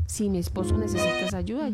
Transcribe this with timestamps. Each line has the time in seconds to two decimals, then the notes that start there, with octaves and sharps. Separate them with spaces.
0.55 G#2 F4
0.96 B3 D#5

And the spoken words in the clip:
Si mi esposo necesita esa ayuda, uh -huh.